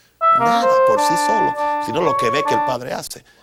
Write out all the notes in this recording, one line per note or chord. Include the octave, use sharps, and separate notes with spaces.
E5
A#3
C5
D4
D4
C#5
D4